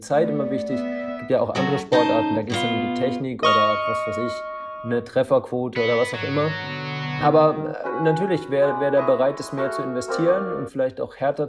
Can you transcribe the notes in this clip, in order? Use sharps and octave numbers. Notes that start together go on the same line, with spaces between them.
A3 B3 D5
B3 E5
F#3 A3 F#4
C#3 D#4 C5 C#5 A5
B2 B3 F4
D#5 C#6 F6
B3
G#2 F#3
B2 D3 B3
D#3
C#4 F#4 B4 F#5
G#3 D5 F#5
E4 D#5 A#5 C#6
A3 F#4 F5 C#6
A#3 C4 A#4 D5
D#4 D5 C#6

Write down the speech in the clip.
Zeit immer wichtig. Gibt ja auch andere Sportarten, da geht es dann um die Technik oder was weiß ich, eine Trefferquote oder was auch immer. Aber äh, natürlich, wer, wer da bereit ist, mehr zu investieren und vielleicht auch härter